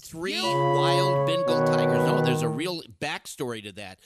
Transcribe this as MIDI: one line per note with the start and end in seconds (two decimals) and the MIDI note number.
0.44 1.38 49
0.44 1.13 65
0.44 2.28 73
0.44 1.33 83
1.48 2.39 47
1.48 2.73 51
1.48 2.37 71